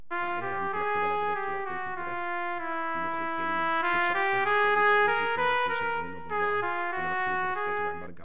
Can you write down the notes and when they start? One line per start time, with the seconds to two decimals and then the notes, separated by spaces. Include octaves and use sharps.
0.11 F4
0.42 G4
0.73 G#4
1.35 G4
1.66 F#4
1.97 F4
2.59 E4
3.83 F4
4.15 G4
4.45 G#4
4.76 G#4
5.07 A#4
5.37 B4
5.69 A#4
6.31 G#4
6.62 F4
6.93 F#4
7.56 G#4